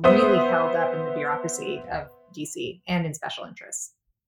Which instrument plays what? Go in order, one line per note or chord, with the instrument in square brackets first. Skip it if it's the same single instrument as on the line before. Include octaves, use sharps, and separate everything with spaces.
[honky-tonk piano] B3 C5 E5 D#6